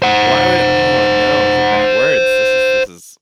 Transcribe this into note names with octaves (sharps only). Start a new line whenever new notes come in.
C5 F#5